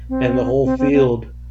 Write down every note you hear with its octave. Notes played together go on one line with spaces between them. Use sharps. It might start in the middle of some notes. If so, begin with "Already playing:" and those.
C4
C4
C4
C4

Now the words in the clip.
and the whole field